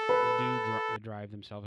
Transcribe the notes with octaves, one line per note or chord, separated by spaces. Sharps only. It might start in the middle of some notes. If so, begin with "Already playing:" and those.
Already playing: A4
B4